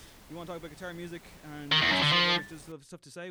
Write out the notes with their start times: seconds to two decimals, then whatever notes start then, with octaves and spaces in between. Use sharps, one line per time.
1.72 D#3
1.82 E2
1.92 F#2
2.02 D3
2.12 F3